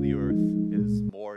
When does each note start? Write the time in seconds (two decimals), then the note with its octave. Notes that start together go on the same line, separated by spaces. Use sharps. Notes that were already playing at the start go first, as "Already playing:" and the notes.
Already playing: D#2 C#3 G#3 C#4 F4
0.30 F3 G#3 D#4
0.77 C2 A#2 G#3